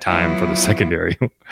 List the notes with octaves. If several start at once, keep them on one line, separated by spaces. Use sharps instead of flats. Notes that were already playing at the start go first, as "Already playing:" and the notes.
F#3 B3 E4 F4